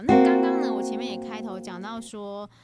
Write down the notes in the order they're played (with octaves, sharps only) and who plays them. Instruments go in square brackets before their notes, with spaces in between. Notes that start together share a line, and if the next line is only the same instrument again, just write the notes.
[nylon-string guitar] A#3 C4 F#4